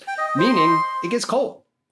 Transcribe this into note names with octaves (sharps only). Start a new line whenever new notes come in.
G5
D#5
D#5
C5
C6